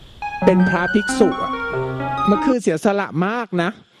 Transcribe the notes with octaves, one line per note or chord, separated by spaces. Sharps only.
G#5
F#3
G6
F#6
C4
C#6
A#4
C3
C#4
D#6
D#4